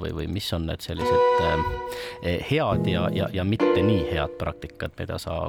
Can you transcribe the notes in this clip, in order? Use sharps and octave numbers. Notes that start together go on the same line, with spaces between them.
B3 F#4 A#4 B4
A#2 E3 G#3
D4 F4 A#4 B4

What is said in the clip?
või, või mis on need sellised äh, head ja, ja, ja mitte nii head praktikad, mida sa